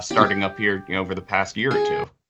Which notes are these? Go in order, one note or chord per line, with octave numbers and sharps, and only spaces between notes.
G4
G#4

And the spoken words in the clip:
starting up here you know over the past year or two.